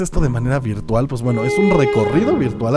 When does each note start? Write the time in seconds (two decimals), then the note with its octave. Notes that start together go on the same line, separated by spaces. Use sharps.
0.13 D#2
1.26 E3 G#4
2.11 C#2 F#2 A2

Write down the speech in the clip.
esto de manera virtual? Pues bueno, es un recorrido virtual